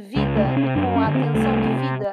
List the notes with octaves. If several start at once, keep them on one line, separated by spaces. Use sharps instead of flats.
C#2 G#3
A3
C3
C#4
F#2 D4
C#4
D3
C4
C2 A3
C3